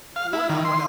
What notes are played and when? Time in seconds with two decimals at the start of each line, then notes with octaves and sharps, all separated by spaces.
0.16 F5
0.33 E4
0.49 D#3
0.65 C6